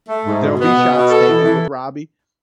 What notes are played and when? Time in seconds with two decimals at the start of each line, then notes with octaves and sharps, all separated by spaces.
0.08 A3
0.25 G#2
0.42 B2
0.60 B3
0.77 B2
0.94 B2
1.10 A4
1.28 E3
1.44 E3